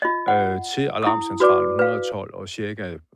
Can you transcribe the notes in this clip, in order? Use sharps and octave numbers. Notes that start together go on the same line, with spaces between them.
F4 D#5
F#5
E4 D#6
F#4 B4 D5 D6
B4 F5